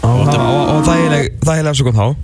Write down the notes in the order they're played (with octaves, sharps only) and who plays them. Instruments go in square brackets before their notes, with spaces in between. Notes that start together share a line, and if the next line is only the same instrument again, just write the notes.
[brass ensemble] F#2 D#3 A#3 [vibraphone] F#4
[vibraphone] F4
D#4
C#4
D#4
C4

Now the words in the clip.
Og, og þægileg, þægileg afsökun þá.